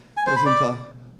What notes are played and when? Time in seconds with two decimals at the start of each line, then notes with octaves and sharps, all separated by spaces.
0.17 G#5
0.27 C5
0.36 B5
0.46 D5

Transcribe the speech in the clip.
prezidenta